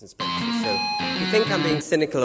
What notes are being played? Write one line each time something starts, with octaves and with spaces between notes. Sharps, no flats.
F2 C6
A#3
G#5
F2 C4
F#3
D3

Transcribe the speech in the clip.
and Spencer. So if you think I'm being cynical